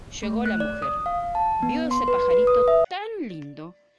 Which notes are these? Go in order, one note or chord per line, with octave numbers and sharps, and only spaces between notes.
A3
F#6
D5
D#6
F5
A5
B3
C6
B4
B4
D#6
E5